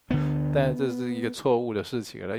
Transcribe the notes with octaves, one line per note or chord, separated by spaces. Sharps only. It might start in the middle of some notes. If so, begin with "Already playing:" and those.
D2 D3 B3